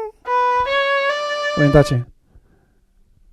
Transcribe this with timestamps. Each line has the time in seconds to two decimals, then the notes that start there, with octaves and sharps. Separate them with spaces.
0.27 B4
0.68 C#5
1.09 D5